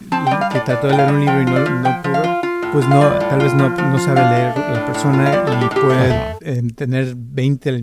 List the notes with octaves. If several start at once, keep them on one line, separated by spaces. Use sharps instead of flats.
C4 A5
G5
G3
F5
A2 D5
A2 D5
A2 G5
F5
G3
F3 G5
F4
D5
F3
F3 G5
F3
F5
F4
F4
A2
F4
F5
G3 D5
A2
F4
F3
F3
F4
D4 F5
A3
D4
A2
A2
F4
F5
G3 D5
A4
A2
G4
A2
G4
A3
A3